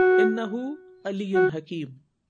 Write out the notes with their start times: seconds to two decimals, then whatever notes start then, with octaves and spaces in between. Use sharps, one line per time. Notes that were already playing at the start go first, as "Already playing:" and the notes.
Already playing: F#4
1.34 F#4